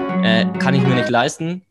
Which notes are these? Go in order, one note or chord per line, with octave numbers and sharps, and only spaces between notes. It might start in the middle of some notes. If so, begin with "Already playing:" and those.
Already playing: C#4 F#4
F#3
G#2
F#3
G#2 G#4
F#4
D#4